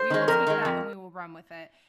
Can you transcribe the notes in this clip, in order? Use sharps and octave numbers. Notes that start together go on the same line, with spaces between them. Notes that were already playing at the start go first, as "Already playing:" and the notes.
Already playing: C5
D#3 G#3
F2 A#4
D#3 G#3
F2